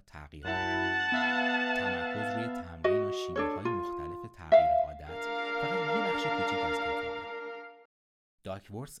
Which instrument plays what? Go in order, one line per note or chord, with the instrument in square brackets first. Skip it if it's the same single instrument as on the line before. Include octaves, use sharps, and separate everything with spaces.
[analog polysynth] F#2 E4 [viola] F#5 A5
[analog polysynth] B3 E5 F5
[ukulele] F#4 D#5
D4 A4 C#5
F4
E5 F5
[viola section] D4 A#4 F5